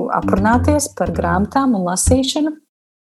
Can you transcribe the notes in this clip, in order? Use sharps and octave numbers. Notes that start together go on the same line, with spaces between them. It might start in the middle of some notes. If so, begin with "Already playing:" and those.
G2
G2
F2
F2
E2
F2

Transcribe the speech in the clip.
aprunāties par grāmatām un lasīšanu.